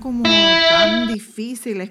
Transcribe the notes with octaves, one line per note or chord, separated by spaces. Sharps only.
E4